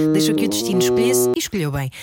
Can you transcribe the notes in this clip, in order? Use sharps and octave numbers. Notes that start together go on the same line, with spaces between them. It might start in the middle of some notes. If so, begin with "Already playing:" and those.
Already playing: D#3
G2
G#2
A#2
B2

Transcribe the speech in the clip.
Deixou que o destino escolhesse e escolheu bem.